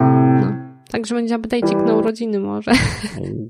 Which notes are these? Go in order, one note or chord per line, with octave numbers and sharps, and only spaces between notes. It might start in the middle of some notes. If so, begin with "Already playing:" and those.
Already playing: A2 C3
E3 G3